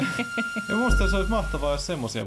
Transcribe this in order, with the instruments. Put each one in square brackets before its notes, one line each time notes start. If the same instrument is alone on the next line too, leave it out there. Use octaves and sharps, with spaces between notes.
[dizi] F6
[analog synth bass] G1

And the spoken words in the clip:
ja minusta se olisi mahtavaa, jos semmoisia